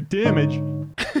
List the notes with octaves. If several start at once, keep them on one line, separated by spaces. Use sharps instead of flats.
G#2 D3 D#4 C#5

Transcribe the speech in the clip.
damage.